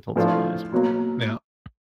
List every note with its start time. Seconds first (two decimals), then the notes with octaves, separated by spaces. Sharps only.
0.16 A2 F3 A3 D4 F4
0.72 B2 F#3 A#3